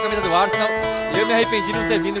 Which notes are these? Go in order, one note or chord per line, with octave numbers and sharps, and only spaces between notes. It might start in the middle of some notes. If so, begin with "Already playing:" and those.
Already playing: A3
A4
A3
E4
E4
E4
E3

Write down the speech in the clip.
camisa do Arsenal. E eu me arrependi de não ter vindo